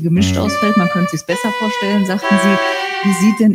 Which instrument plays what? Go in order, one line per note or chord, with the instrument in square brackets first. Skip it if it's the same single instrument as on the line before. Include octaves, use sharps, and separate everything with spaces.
[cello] F#2
D5
[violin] B4
[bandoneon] E4 C#5 [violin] F#4 G4
[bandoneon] C6